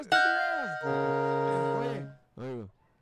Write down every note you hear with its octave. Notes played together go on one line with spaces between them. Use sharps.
D#5 F#5 F6 G6
C#3 A#4